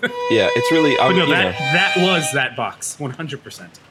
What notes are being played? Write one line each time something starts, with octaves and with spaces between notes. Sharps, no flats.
B4
D#5 G5